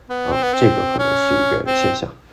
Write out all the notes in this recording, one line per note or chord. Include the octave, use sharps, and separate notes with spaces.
B3
C4
B3
C4
C#4
C4